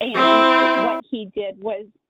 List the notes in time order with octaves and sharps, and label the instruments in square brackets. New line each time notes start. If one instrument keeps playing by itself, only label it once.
[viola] C4 E4